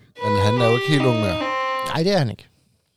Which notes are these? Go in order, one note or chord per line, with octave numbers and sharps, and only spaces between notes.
B4
G4
D#4
C4